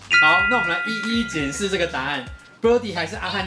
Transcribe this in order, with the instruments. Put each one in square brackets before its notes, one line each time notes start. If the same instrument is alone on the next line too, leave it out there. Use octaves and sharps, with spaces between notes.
[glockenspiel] F6 B6 D#7 F7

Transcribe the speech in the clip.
好，那我们来一一检视这个答案。Birdy 还是阿汉？